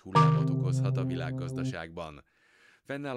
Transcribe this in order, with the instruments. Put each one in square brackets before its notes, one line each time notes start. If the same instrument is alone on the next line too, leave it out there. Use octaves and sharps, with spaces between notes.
[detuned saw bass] C3 [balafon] D#3 D6